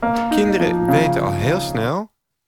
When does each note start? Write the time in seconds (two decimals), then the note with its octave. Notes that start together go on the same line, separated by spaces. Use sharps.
0.02 A#3
0.31 D#4
0.60 F3
0.88 C#3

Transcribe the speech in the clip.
Kinderen weten al heel snel